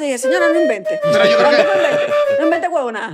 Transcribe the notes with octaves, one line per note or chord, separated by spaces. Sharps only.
C5
D5
D#5
D#5
D5
D5
C#5
D5
E5